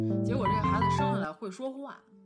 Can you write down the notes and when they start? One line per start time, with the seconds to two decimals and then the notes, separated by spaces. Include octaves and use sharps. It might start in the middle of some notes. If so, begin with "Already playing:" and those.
Already playing: A2
0.10 G3
0.28 B1
0.45 G1 B5
0.64 F2 C6
0.81 C3 B5
0.99 G3 A5